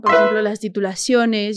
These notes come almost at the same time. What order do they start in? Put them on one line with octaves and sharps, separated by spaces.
C6 E5 B4